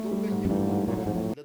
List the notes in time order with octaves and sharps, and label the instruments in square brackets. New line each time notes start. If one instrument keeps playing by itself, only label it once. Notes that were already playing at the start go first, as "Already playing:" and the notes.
Already playing: [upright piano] A3
G3
G#2
[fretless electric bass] F#2
[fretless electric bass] G2 [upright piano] E3
[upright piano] G#2
[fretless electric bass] A#2 [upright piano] F#3
[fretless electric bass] A2
[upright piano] F2 [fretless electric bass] G#2
[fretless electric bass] A2